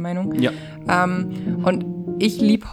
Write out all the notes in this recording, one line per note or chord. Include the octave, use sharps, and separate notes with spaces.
D#3
D#4
D#3
F#3
F3
F4
F4
C#4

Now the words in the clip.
Meinung. Ja. Ähm, und ich liebe